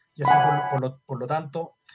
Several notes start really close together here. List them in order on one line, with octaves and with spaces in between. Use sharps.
B5 F#5 G#5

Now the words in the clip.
y así por, por, lo, por lo tanto,